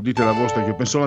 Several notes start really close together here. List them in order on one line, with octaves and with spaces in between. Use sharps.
A5 F5 F#5 D5 A4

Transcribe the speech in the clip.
dite la vostra che io penso la